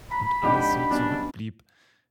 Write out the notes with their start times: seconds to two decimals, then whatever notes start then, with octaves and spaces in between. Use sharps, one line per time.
0.11 A#5 B5
0.43 F2 G#2 D4 D#4 F#4 G4
0.90 D#3 F#3 G3 B3 C#4 D4